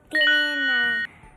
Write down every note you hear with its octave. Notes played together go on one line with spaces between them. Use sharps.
A#6
F#7
F#6
F#7